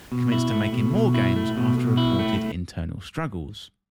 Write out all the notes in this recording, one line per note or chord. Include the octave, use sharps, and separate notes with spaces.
B2
E4
A3
B2
B2
E4
A3
B2
B2
E4
A3